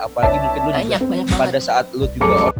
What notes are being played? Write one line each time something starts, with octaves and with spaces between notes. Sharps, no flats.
C#5 D5 E5 A5
C4
F1 F#2 G#4 A4 D6 C#7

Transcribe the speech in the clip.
Apalagi mungkin lu juga banyak banyak pada banget. saat lu juga on